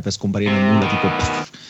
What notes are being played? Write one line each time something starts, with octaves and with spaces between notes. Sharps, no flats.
C3
D#3 B3